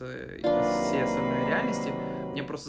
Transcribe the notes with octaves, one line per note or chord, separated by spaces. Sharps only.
C3 D#3 F#3 A#3 D4 F4 B4 D5